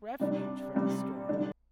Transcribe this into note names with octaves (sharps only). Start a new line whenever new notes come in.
C3 G3 D4
C3 G3 C4
D3 G3 D4